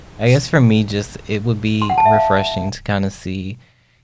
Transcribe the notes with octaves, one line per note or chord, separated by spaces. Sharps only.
C6
F#5
A5
E5
F5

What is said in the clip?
I guess for me just it would be refreshing to kind of see